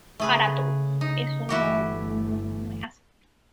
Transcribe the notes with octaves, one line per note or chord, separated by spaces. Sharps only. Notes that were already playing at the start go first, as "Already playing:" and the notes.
C#3 A3 G#4 B4
D#4
G1 E3 A3 E4 F#4 G4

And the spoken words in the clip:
para todos. Eso no, no es así.